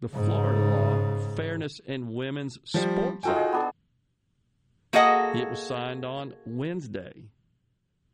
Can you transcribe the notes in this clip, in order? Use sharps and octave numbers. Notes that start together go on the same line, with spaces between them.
G#2 C#3
F3 G3
D#4 F4 F#4 A4 G5 G#5
G#4
B3 D4 G#4
A#3 F#4 G#4 A4 D#5 F#5